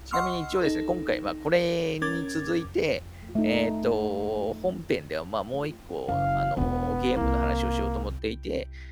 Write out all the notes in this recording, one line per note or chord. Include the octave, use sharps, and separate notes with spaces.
D#5 F#5 C6 C#6 E6 F6
D#4 A4
C#4 A#4 D6 G#6 A6
A3 D#4
F#1 F5
E1 B3 D4
C2 A#3 E4